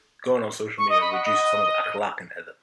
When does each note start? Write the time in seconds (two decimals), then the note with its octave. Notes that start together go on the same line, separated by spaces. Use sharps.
0.78 C#6
0.89 D#5
1.01 B5
1.12 F#5
1.24 D#5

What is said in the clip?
going on social media reduces someone's akhlaq and adab?